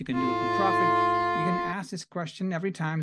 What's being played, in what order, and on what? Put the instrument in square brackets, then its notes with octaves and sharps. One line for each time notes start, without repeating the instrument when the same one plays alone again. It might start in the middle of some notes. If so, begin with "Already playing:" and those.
[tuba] A2 [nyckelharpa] F4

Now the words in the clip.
You can do it for profit you can ask this question every time.